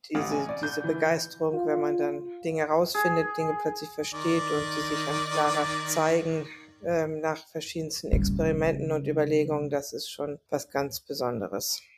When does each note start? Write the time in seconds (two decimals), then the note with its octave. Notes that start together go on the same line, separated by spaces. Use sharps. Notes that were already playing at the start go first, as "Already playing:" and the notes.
0.15 A1
0.31 G#5
0.49 D5
0.63 G6
0.84 E3
1.54 F4
2.94 G#4
4.13 D#3 D5
8.13 C#3 G3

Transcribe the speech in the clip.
Diese, diese Begeisterung, wenn man dann Dinge rausfindet, Dinge plötzlich versteht und sie sich einem klarer zeigen ähm, nach verschiedensten Experimenten und Überlegungen, das ist schon was ganz Besonderes.